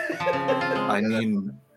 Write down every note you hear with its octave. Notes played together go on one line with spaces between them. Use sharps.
F3
C#3
C4
F4
G#3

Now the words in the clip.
I mean,